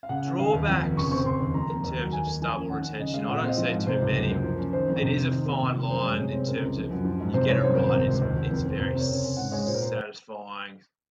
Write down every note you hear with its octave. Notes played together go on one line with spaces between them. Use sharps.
F5
C#3 F#5
C#4
D#3 F5
D#2
F2
F1
C#3 C#6
C4 C#6
C#3 C6
D#2
F2 A#5
A#3
D#2
F#3
D#2 G#5
A#3
F3 G#5
C#4
D#3 F#5
C#4
C#3 D#5
G#3 F5
A#2 F#5
C4 F5
D#5
F3
G#2
C3 C5
C#2
F#2
A#3
F3
C#4
D#3 C5
F2
C3
C4
D#3
A#3
C3
F2
F#2 C5
G#3
C3 C#5
C4
C#3 A#4
C#2
F3
F#2
F3
G#2
C3 C5
C2 C#5
F#2 C5
G#1 A#4
C5
C3
C#2
D#2
F1
F2
F3
C3 A#4
C5
C4 C#5
C#3
C#4
G#2 F#5
G#3 C#5
A#2 C5
A#4
C5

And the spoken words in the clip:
Drawbacks in terms of stubble retention, I don't see too many. It is a fine line in terms of you get it right, it's it's very satisfying